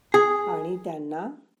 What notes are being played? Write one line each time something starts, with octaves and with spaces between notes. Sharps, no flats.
G#4